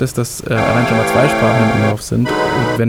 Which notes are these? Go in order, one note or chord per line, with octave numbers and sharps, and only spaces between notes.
C3 E3 A3 C#5 F5 G5
D3 F#3 G#3 D#4 B4 B5